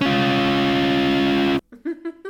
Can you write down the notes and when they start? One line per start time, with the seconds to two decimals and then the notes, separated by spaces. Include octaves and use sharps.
0.01 C#4 F4